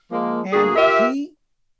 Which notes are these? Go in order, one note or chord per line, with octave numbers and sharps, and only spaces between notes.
F3 G#3 A#3
D2 A#3 F#4 G#4
F4 G4 A#4 E5